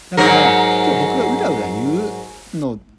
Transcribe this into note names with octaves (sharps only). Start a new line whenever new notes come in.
G#2 F#3 A#4